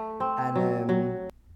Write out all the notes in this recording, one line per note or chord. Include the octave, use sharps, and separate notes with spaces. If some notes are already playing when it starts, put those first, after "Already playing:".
Already playing: A3
C4
F#3
F#3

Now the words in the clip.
En ehm